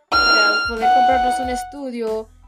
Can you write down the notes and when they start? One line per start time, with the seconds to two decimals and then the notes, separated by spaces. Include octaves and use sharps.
0.12 F6
0.82 F#5